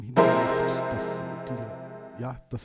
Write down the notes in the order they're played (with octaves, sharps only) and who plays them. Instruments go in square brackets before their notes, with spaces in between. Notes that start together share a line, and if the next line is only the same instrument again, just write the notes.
[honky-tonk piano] C3 F3 G#3 E4 A#4 C5